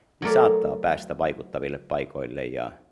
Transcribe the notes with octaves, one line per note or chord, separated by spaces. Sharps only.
F#3 A3 A#4 D5